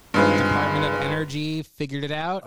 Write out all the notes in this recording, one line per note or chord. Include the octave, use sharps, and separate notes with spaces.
G2 D#3 G#3 C4 F4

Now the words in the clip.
Department of Energy figured it out.